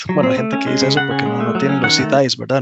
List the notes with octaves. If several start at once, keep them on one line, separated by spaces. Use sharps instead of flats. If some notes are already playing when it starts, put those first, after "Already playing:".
F#3
C4
A3
C#4
G#3
C#3
C#3 F#5
C#4
G#3
A3
F#3
C#4
D#3 F#5
A3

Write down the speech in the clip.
bueno, hay gente que dice eso porque no, no tienen los Sith eyes, ¿verdad?